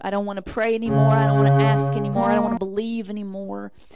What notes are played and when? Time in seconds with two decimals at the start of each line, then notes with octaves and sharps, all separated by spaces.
0.86 C#3
2.13 A#3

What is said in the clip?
I don't want to pray anymore. I don't want to ask anymore. I don't want to believe anymore.